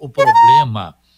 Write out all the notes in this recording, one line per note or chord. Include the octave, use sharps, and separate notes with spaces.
C#5
A5
A#5